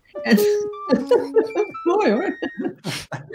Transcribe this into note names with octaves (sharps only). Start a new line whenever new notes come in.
D5
G#4
D6
C#4
A4
D7
E6
A#4
A#6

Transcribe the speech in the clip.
En, mooi hoor.